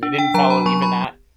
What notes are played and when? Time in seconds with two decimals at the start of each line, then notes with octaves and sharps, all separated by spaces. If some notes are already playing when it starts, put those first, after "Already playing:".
0.03 D4
0.19 G5
0.34 F#3 A#5
0.50 B5
0.66 F#3 C#6
0.82 B5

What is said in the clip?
They didn't follow even that